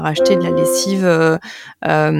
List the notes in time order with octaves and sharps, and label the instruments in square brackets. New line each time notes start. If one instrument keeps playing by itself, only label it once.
[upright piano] C4 F4 [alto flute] C5